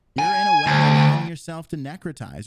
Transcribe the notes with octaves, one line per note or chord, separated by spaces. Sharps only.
G#5
D2